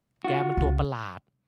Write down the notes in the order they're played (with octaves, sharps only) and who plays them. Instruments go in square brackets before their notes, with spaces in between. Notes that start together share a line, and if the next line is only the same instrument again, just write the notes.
[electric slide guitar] F4 F#4
[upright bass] C#2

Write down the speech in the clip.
แกมันตัวประหลาด